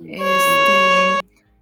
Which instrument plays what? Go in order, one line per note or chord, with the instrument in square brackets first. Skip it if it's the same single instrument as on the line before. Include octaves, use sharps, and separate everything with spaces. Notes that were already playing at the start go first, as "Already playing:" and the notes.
[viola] C#5